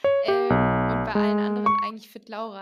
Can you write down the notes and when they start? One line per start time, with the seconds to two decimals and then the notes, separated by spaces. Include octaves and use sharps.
0.04 C#5
0.28 G4
0.50 B1
1.15 G#3
1.66 C#6